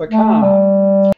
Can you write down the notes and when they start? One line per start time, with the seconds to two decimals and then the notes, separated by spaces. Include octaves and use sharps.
0.09 A3
0.42 G3